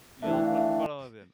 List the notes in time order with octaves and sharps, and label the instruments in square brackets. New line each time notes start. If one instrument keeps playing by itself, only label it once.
[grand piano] E3 A3 D4 [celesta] E5
[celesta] G5
F5
E5